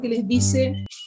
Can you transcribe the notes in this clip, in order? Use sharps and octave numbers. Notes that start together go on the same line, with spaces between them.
G2